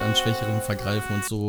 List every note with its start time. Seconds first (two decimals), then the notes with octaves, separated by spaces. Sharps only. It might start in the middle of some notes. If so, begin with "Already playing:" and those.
Already playing: C4 F#4
0.78 F#4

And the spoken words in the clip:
an Schwächerem vergreifen und so.